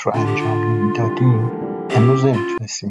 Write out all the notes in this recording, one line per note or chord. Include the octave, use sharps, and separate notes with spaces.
D3 F4
G4
F4
E3 G3
F3 A3
A#3
A3
E3 G3
C#4 E4 G4
F4